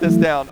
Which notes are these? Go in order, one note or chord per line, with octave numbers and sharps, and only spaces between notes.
E3 F#3 A3 E4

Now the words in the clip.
this down.